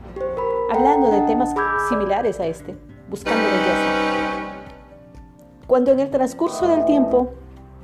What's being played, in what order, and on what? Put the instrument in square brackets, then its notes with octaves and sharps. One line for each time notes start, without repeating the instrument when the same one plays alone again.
[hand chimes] G4 C5
A#4 B5
A4 F#5 G5 A#5
D4 D#5 F#5 A5
G#4 B5 D6 E6 G6 G#6
D5
[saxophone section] G3 C4 C#4 D#4 B4
[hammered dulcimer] A2 D#3 B3 F#4
A2 E3 G5 C6
A4 C5 D#5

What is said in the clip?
hablando de temas similares a este, buscando belleza. Cuando en el transcurso del tiempo